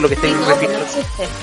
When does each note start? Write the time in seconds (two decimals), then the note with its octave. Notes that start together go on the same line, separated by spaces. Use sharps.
0.16 D#4
0.24 G3
0.31 D#3
0.38 C#4